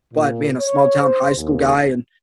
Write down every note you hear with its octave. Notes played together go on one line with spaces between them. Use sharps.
A#2
C#5
C5
D#2